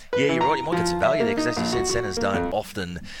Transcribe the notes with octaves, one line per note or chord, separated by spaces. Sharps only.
B4
E3
A#5
F3
E5
A#3
D#4
A#1
F#4
F#4
A#3
F2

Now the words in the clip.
Yeah, you're right. You might get some value there because, as you said, centres don't often.